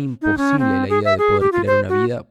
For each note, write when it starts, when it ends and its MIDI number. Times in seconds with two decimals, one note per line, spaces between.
0.22 0.35 63
0.38 0.58 61
0.59 0.84 60
0.89 0.99 68
1.05 1.14 76
1.18 1.37 68
1.40 1.49 67
1.52 1.61 65
1.67 1.80 72
1.89 2.05 66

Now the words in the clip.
imposible la idea de poder crear una vida